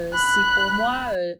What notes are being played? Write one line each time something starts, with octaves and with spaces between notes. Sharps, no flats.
B5 F#6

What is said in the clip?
c'est pour moi